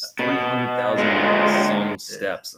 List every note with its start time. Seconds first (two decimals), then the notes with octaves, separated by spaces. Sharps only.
0.19 B2
0.98 D3 G#3